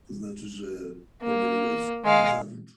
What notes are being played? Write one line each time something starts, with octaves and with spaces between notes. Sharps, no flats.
A#3
G#3 F5